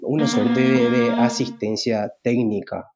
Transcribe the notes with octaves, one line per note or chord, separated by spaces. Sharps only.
A#3
B3
A#3
A#3